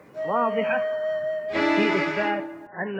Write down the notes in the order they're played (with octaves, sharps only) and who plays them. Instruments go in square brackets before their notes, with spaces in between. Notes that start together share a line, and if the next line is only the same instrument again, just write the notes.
[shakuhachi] D#5
[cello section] D4 E4 G#4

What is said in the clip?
واضحة في إثبات أن